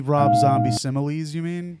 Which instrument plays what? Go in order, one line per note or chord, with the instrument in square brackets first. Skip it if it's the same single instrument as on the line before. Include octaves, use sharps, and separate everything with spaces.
[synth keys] A#2 G#3 D#4 F5
A#2 G#3 D#4